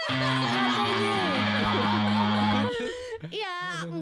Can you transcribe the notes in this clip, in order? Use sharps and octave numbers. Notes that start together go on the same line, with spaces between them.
C3
A#2
B2
A#2
A#2
A2
F#2
G#2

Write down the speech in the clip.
katanya. Iya